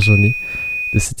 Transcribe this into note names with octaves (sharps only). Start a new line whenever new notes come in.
D#7